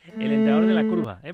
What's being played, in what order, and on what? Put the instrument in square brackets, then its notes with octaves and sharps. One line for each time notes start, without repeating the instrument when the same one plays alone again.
[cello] A3